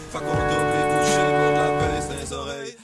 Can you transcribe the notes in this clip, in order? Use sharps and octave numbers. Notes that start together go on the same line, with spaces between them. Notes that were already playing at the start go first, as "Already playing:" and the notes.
D3 F#4